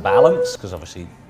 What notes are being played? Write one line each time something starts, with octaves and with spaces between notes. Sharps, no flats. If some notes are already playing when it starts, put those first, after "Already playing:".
B4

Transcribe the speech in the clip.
a balance because obviously